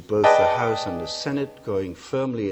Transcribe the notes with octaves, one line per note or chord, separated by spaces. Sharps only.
G#4 B4 D5 D#5 G5 A5